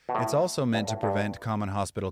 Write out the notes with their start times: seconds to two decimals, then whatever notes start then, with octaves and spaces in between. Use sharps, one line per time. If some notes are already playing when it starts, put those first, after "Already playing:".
0.09 B2
0.15 A2
0.74 G2
0.88 A2
1.03 G2